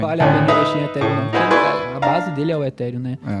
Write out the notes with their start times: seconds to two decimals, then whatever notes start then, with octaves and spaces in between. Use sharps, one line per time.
0.20 D2 A2 C#4
0.48 D#4 B4 E5 D#6
1.01 A2
1.33 D#4 E4 F#4 B4 C5 G#5
1.51 E4 B4 D5 G#5 C6 C#6
2.02 D4 F5 A#5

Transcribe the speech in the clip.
se vale a pena investir em Ethereum ou não, porque ele, a, a, base dele é o Ethereum, né?